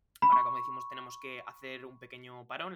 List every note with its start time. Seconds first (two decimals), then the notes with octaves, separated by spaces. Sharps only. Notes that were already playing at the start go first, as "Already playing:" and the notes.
0.22 B5
0.32 C#6